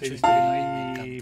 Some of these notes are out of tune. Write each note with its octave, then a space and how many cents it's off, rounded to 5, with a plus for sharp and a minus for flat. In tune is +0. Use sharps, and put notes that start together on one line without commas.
F4 +0 F5 +0 A5 +25